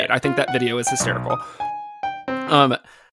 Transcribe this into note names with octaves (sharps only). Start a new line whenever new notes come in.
F4
F#5
G5
B1
D#6
G#5
G5
C4